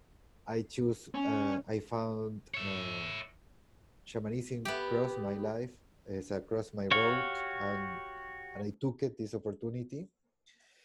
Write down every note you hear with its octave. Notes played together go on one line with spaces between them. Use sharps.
C#4
C#5 E5
B3 G4
F#4 G4 C#5 F5 C#6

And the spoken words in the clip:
I choose, uh, I found uh, shamanism cross my life, as across my road, and, and I took it, this opportunity.